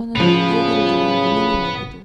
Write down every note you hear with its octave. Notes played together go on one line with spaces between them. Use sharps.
A2 C#3 F3 B3 F7